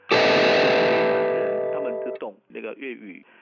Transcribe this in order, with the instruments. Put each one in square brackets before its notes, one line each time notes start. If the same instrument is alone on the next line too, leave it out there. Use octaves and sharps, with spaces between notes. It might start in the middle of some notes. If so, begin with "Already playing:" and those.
[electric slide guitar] G4 A4 B4 C#5 D#5 E5